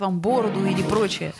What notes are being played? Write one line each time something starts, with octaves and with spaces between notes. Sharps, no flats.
D3 F3 G3 A#3 D#4